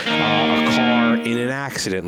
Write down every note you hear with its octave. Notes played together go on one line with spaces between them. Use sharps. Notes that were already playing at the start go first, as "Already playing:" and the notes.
A#3 D#4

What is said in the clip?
uh, a car in an accident.